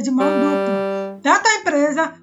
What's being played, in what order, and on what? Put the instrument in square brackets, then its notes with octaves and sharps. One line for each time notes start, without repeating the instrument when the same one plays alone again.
[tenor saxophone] G3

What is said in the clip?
de mão dupla. Tanto a empresa